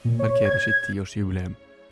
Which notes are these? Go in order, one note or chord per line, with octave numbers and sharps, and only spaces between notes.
A#2
C#5
G#6